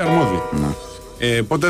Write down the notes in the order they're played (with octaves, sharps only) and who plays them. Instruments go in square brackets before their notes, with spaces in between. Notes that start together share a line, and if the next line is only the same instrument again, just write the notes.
[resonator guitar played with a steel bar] G4 A#4 B4 D#5 F#5